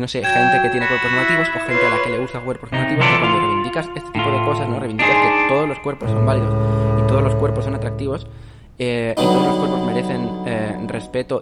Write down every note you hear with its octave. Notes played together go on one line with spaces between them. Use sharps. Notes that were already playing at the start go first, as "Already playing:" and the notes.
F#3 G5 G#6 E7
F#4 B5
E4 E5
F4 B4 C#5 C6
C3 D#4
E3 F#3 F4 A4 B4 D5
F4
A2 F4
D4 D#4 G#4 C5
C#2 A2
D3 F#3 G3 B3 D#4